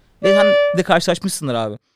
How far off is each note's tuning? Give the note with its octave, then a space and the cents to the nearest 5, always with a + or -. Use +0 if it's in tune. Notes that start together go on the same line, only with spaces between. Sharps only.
D5 -20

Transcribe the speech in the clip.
ve sen de karşılaşmışsındır abi.